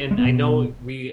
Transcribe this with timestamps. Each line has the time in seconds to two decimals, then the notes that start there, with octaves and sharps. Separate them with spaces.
0.11 G#3
0.18 B3
0.25 B2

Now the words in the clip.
And I know we